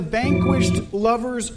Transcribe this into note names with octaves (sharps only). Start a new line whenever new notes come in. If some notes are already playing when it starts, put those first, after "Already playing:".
F2 A2 F3 F#3 E4 D6